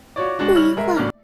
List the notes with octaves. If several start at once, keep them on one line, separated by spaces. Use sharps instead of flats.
F4 F#4 C#5 D5
G#3 D4 F#4
G3 C#5 E6 F6 F#7
G#3 A#4 E5
A1 A2 F#3 D4 D5 F6